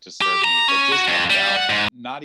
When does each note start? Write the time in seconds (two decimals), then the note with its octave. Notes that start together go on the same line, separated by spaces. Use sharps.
0.21 G4
0.44 A#5
0.68 C#4
0.92 F#4
1.07 F2
1.30 G3
1.56 F#5
1.70 G#2